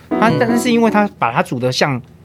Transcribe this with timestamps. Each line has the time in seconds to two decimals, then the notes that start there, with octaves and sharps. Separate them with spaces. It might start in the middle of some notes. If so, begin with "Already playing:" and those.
0.11 F#3 B3 E4
0.29 B2 B4
0.48 F#3 B3 E4
0.66 D3
0.84 F#3 D4